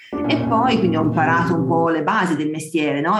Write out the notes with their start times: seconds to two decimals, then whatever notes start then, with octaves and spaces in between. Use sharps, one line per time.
0.13 D4
0.24 A#2 C#4
0.43 A#2 C#4
0.63 A#2
0.82 A#2
1.00 E3
1.19 C3
1.38 C3 C#4
1.58 C3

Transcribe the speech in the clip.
e poi quindi ho imparato un po' le basi del mestiere, no?